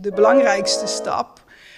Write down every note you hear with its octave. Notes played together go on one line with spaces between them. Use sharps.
A2 E4 C#5
A3 B3 C#4 E4 D#5